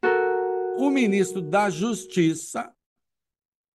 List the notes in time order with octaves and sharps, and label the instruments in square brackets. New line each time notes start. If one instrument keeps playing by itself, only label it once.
[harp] F#4 A4 A#4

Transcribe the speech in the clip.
O ministro da Justiça